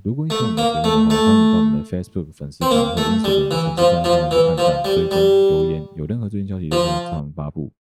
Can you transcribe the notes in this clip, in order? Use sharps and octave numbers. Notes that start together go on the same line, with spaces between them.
A3
A#3
A3
A3
C4
A#3
A3
G3
E3
F3
F3
E3
F3
G3
G3
F3